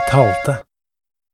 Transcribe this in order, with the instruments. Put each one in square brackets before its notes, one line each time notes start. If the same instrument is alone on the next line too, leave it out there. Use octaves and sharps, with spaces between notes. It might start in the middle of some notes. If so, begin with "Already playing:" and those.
Already playing: [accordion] C#5 F5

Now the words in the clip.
talte.